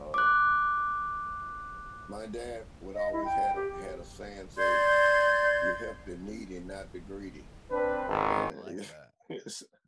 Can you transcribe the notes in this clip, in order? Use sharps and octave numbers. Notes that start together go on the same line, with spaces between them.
D6 F#6
D#5
E4
G5
G4
D5 C6 G6 G#6
C4 D4 B4
G#1 C#2